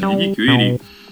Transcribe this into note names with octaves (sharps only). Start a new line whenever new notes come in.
G3
B2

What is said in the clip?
CDD, QA,